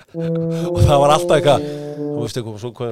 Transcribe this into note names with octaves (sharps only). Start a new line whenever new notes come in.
E3
F3
F3
D3
D3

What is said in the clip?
Og það var alltaf eitthvað þú veist eitthvað, svo,